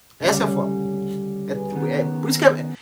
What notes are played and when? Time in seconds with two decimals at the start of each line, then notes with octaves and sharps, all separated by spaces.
0.21 D2 C#3 G3 C#4
1.51 G#4 B4
1.72 D#3 B3 C#4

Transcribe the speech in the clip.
Essa é a forma. É, é, por isso que é,